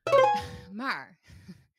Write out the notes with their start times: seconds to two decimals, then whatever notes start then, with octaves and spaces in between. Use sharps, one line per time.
0.07 E5
0.12 C#5
0.18 C5
0.23 G#5